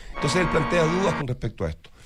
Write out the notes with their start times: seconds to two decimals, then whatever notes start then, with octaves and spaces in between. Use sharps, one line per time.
0.14 E2 C#3 F3 A#3 D#4 C#6
0.88 D6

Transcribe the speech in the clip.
Entonces él plantea dudas con respecto a esto.